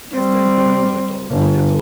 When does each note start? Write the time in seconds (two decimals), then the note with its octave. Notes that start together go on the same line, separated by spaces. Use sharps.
0.14 G3 C4
1.30 G1